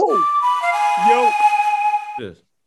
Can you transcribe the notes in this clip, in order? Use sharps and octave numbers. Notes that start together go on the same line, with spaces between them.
D6
B5
F5
G#5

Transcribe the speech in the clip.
Oh, yo, this.